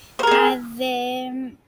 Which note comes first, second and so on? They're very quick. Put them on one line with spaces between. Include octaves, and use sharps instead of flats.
C5 A#4 G#4 C4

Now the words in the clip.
אז אה,